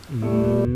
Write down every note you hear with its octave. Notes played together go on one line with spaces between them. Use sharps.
G3 A3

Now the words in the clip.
Mm,